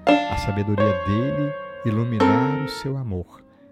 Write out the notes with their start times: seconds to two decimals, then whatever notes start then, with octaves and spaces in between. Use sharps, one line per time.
0.07 D4 F5 A5 E7
0.78 C5 C#5
2.20 C4 A4 A#4